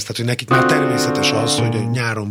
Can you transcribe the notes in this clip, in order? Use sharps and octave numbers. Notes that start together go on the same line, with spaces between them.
D3 C4 F4 F#4 D#6 F#6
A#2